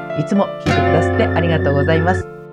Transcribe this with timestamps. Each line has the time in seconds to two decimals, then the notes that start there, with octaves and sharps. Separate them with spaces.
0.66 F#2 F#3 C4 F4 F#4 A6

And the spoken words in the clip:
いつも聞いてくださってありがとうございます。